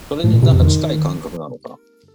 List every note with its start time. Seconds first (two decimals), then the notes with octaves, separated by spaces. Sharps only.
0.24 A2
0.33 A#2
0.43 C3
0.52 F2
0.61 D#3